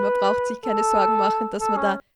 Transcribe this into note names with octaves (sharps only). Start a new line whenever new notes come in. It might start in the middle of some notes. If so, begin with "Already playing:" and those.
Already playing: B4
A4
A4
C#4